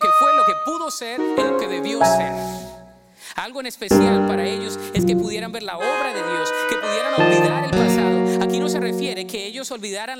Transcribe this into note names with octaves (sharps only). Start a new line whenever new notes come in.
D#5
D#4 F#4 A#4
C#4 G#4 C5 C#5
B1 F#3 E5 G#5 A#5
G2 G4 A#4
F#3 F4
F#4 G#4 C5
D#4 B4
C5 D5 D#5
D#3 F3 A5
F#3 A#3